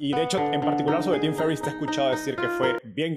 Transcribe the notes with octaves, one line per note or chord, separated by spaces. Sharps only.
B3
D3
D3
D#4
G#4
D#4
D#4
D#4
D#4
F4
A#4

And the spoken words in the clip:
Y de hecho, en particular sobre Tim Ferriss, te he escuchado decir que fue bien